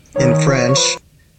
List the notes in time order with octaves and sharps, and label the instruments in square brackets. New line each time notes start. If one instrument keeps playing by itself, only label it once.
[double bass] D#3 [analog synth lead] C#5
[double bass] F3
[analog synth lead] C#5
B4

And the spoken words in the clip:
in French.